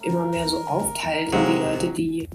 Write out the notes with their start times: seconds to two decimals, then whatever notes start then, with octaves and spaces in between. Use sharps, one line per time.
0.02 A#4
1.33 C3 F#3 G#3 F5